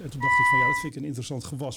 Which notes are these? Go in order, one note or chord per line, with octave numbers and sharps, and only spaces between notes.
B5